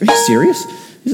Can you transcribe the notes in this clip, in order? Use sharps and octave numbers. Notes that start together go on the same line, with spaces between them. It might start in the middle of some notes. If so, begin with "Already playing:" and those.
A#4 G#5